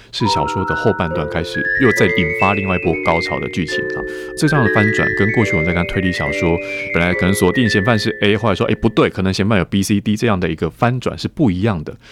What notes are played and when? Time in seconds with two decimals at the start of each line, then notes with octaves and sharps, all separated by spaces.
0.20 B5
0.25 D#4 G4 B4 A#5
0.35 E6
0.47 F6
0.58 E6
0.68 F#6
1.11 F4 A4 C5
1.55 G#6
1.65 A6
1.75 A#6
1.86 B6
1.97 F4 A4 C#5 B6
2.08 C7
2.18 C#7
2.30 C#7
2.39 E7
2.54 D#7
2.68 E7
2.82 D4 F#4 A#4 D#7
2.93 C#7
3.03 C7
3.14 C7
3.26 A#6
3.68 D#4 F#4 A4 C5 A6
4.47 G6
4.54 D#4 F#4 A4 G#6
4.66 A#6
4.76 B6
4.86 A#6
4.97 A6
5.08 A#6
5.19 B6
5.29 C#7
5.40 G4 B4 D5 C7
5.50 C7
5.61 C7
5.72 C#7
5.82 D#7
5.94 A#6
6.05 A#6
6.15 B6
6.26 D4 G4 B4 D5 C7
6.36 D7
6.47 D#7
6.58 D#7
6.68 D7
6.79 C#7
6.90 C7
7.00 C#7
7.11 F4 G#4 C5 B6
7.54 A#6
7.66 A6